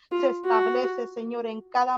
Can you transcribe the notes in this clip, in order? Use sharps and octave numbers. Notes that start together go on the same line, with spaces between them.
F4
F#4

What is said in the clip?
se establece, Señor, en cada